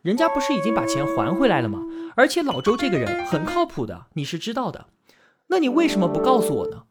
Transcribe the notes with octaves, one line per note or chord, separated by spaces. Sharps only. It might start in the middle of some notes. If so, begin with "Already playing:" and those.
C#5 A5
E4
F#7
C#6
F4
D#5
F4
G5
D#4
F4
G3 A3 D4
A4